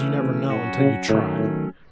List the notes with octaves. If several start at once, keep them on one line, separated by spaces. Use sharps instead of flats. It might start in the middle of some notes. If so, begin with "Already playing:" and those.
Already playing: C#3 E3 A3 C#4
C3
A2 F#3 C#4 F#4
C#3
A2 D#3 F#3 A3 C#4
A2